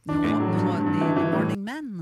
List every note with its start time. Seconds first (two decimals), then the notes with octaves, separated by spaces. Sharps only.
0.09 D4
0.24 A2
0.40 F#3
0.55 G2
0.71 G2
0.86 G2
1.01 E3
1.16 E3
1.33 A2